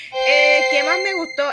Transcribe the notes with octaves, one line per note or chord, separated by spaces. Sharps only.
C5 G5 C7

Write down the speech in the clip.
Eh, ¿Qué más me gustó?